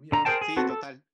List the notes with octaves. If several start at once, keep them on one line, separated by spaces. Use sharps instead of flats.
D3 A#5
G#4 A#4 C5 G5 A5
G#4
B3 C4 F#4 A4
A4